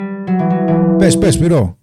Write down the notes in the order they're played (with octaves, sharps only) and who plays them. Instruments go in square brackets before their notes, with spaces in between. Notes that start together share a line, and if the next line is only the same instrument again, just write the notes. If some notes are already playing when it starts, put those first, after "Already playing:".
Already playing: [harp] G3
F#3
E3
F#3
E3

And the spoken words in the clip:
Πες, πες, Πυρό.